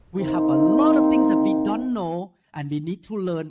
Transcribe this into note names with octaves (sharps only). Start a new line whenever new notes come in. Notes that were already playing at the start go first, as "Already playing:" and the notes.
C3 A#3 C4 D#4